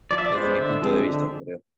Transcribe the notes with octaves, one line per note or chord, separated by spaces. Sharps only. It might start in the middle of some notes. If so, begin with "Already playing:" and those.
F3 D5
E5
D5
G#3 B3 C5
D3 E5
F3 G#3 C4
D3